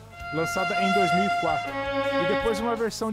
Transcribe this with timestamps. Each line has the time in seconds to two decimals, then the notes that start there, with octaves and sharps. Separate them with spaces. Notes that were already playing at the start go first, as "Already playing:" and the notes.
0.16 F5
1.70 C#4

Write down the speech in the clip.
lançada em 2004. E depois uma versão